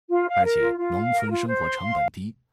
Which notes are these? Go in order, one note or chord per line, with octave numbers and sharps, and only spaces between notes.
F4
F5
A#4
F4
F4
F5
A#4
F4
C5
C6
F5